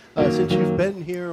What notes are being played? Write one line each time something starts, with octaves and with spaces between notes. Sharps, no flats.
F#2 D#3 F#3 A#3
F#2 D#3 F#3 A#3